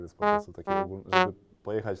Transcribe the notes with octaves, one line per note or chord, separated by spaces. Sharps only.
G#3
G3
F#3